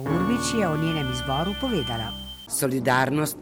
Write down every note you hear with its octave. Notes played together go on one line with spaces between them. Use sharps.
D#2 A#2 C#3 D4 C#6
C2 G7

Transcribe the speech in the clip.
Urbič je o njenem izboru povedala. Solidarnost